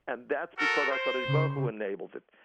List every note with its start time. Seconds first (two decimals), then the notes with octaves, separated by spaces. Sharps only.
0.57 F#4 A4 A#4
0.90 C5
1.27 C#3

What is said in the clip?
And that's because HaKadosh Baruch Hu enabled it.